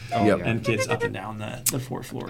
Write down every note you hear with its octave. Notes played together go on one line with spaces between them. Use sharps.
F5
C#5
C5
A#4
A#4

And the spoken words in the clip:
Oh, Yep. and kids up and down the, the four floors?